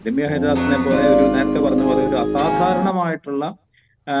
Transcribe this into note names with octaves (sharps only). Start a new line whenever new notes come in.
F2
F#3 A3 B3
G#1 F4 D5
G#4
A#3 C#4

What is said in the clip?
രമ്യ ഹരിദാസിനെ പോലെ ഒരു നേരത്തെ പറഞ്ഞ പോലെ ഒരു അസാധാരണമായിട്ടുള്ള